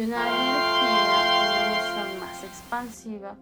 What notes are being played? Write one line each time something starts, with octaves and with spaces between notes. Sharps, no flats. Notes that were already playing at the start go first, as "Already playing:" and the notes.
F3 A3 F5 G5 C6